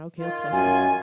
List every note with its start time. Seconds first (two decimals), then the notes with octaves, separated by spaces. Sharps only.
0.20 D#3 F4
0.52 F#2 G#5